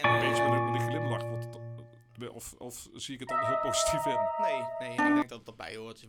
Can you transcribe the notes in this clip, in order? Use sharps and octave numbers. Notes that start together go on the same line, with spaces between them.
A#2 D5 G#5 C#6
D#5 E5 A#5
D4